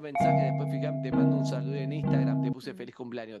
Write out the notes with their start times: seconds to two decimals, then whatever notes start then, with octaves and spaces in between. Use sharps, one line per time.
0.15 F5
0.20 D3 G3 C4 E5
1.12 D3 G3 C4
2.04 D3 G3 C4